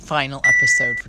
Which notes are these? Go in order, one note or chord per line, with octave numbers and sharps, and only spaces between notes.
B6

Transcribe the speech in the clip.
final episode for